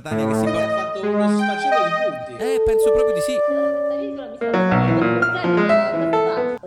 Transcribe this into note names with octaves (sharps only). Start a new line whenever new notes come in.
A2
D#5
G#3
G5
D#5
A4
D5
C#4
A#3
F#3
B1
E3
A#2
F6
F3
G#3
E5
E3
A4
B3